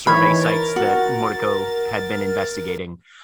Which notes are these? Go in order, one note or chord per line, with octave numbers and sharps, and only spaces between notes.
D#3 E3 C#5 B5
A#4 A6
F#4